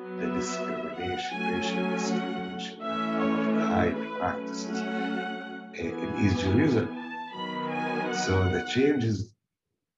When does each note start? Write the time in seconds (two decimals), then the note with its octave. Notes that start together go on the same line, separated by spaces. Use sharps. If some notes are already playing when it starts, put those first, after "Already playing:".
Already playing: F#3 B3
0.20 E5
0.96 F#5
1.32 F#3 A3 C#4 G#5
1.71 G#5
2.08 F#5
2.82 E3 A3 C#4 E5
3.20 C#5
3.57 E5
3.96 B4
4.33 F#3 A3 C#4
4.70 F#5
5.83 E3 B3 G#5
6.95 A5
7.33 D#3 F#3 B3 B5
7.71 G#5
8.09 F#5